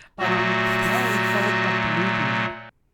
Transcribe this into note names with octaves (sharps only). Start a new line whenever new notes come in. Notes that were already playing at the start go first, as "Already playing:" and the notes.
A#2 F#3 A3 F#4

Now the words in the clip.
Like um, no, he's called a bluebeard.